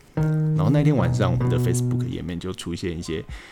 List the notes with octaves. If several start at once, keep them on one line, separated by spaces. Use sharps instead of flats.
D#3
B1
B2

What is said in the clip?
然后那天晚上我们的 Facebook 页面就出现一些